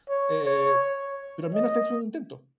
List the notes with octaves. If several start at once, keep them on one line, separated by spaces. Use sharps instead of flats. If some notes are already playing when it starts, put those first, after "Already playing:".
C#5
C#5
D#5